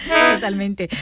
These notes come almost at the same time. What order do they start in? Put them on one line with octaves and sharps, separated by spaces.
E4 D#4 B3